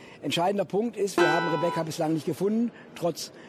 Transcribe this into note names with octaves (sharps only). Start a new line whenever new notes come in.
F4 A4 B4 G5